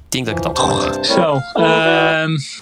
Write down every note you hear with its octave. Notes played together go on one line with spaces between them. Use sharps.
E3 F3
G2 C3 C5 A5
G3 A3 C4 E4 A#4 C#5
F5
A3 A#3 E4 A4 B4
E4 F#4 B4 D5 E5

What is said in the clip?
Ik denk dat ik het antwoord weet. Zo. ehm,